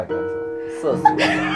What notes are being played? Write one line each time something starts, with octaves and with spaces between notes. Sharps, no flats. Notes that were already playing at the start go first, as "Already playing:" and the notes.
E4 F#4 A#4 F#6
F#1 D#2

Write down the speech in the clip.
你刚才说色俗